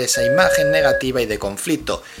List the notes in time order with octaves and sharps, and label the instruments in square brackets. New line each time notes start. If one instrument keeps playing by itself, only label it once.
[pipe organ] C#5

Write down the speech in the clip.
esa imagen negativa y de conflicto,